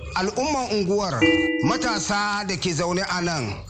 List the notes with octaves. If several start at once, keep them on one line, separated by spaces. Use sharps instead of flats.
D#4 E4 B4 B6 D7 F7